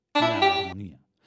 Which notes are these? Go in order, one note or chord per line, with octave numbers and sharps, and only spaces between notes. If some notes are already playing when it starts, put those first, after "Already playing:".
D4
E4
G4